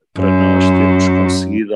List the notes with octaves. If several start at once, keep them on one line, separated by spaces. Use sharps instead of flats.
F#2